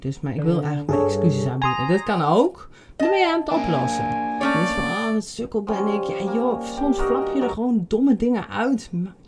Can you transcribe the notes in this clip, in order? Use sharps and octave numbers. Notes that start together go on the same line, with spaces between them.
D3
G2 G#4 A4 C#5
G#5 A#5 C6 D#6
D#5 A5
A#3 D4 G#5
A3 C#4 C#5 D5
F3 G3 C#4
A#3
G4
G2 F#4 A#4 D#5
F#2 F#3 A#4 A#5